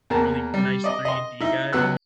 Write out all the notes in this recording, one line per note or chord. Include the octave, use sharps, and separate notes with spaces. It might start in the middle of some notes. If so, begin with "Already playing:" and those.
E2 A#3 A#4 A5
G3
D5 D#5
D#5 C6
D#4 E4 E5
C#2 F#3 B3 E6 F#6